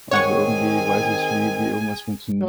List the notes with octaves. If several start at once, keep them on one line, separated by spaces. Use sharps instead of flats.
D#3 C4 G#4 C#5 F#5 G#5 C#6